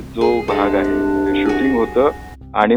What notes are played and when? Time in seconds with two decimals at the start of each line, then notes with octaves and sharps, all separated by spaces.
0.21 G#4
0.48 C2 G#3 D4 A4
1.46 F#4 G#4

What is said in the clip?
जो भाग आहे जे शूटिंग होतं आणि